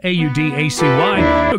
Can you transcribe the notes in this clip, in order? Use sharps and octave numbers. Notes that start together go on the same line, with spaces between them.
B3
F4 G4 A4 B4
D#2 D4 E4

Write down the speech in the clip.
A U D A C Y. You'll